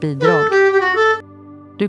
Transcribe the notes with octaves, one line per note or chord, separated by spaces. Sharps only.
B4
A4
G4
G4
F#4
A4